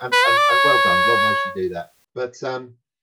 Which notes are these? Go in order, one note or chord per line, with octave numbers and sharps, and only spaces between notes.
B4
C#5
D5
C#5